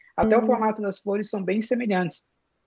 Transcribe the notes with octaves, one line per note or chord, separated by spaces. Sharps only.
A3